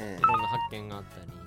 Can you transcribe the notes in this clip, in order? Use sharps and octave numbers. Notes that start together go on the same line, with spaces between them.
E6
A5
D#6
A#5